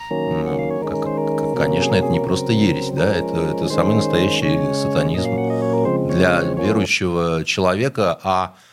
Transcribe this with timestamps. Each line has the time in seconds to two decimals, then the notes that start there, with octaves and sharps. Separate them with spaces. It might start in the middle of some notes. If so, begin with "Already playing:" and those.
Already playing: A#5
0.11 D#3 F#3 A#3 C#4
0.46 F#5
0.59 F5
0.71 C#5
0.82 D#3 G#3 C#4 A#4
0.94 A#4
1.06 C5
1.18 A#4
1.54 C3 F#3 A#3 C#4
1.82 G#4
1.90 A#4
2.03 G#4
2.14 A#4
2.26 C#3 F#3 C4
2.97 F3 G#3 C#4 A#4
3.70 D#3 G#3 C#4 C5
4.42 C#3 G#3 C#4 C#5
5.14 A#2 F#3 A#3 C#4 D#5
5.25 F5
5.38 F#5
5.50 D#5
5.62 C#5
5.73 A#4
5.85 C#3 F3 G#3 C4 C5
6.10 C#5
6.57 F3 A#3 C#4 C#5
6.65 C5